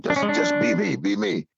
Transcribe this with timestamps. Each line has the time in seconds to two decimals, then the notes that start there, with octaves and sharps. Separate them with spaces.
0.10 D4
0.16 C#4
0.23 G#3
0.29 D4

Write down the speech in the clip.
Just just be me, be me.